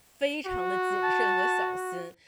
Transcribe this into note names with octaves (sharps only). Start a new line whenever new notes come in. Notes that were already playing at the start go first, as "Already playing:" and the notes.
F#4
A5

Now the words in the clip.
非常的谨慎和小心。